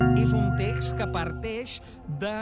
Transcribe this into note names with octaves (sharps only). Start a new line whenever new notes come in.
D2 B2 F#4 F5 F6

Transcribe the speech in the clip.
és un text que parteix de